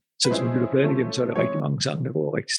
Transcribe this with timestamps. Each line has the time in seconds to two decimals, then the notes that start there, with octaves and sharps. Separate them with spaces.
0.25 B4
0.30 F3 G#3 C#4 E4 G#4 C5
0.83 F3 A3 C#4 F4 A4
1.35 C3 E3 G#3 C#5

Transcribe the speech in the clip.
så hvis man lytter pladen igennem, så er der rigtig mange sange, der går rigtig